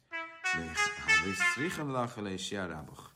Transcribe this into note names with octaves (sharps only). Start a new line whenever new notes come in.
E4
F#4
G#4
A4
F4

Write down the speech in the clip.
Le haves strichen lach le is